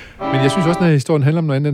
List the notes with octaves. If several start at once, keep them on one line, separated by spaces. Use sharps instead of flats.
C#3 G3 E4 G4 E5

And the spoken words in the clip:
Men jeg synes også, at historien handler om noget andet.